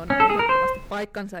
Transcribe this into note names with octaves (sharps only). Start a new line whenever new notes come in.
C#4
A4
G#4
A#4
C5